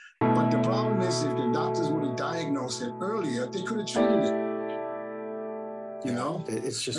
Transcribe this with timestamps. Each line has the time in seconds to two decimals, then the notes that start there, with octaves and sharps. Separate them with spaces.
0.21 B2 A3 E4
3.96 A3 E4 G4 D5